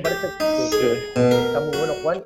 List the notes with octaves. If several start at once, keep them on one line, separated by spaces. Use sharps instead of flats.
G4
D#4
G#4
B2
A#4
F#4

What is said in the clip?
parece que, que está muy bueno, Juan,